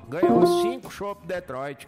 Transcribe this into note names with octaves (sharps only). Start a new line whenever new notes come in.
F4
A#3
F3
F4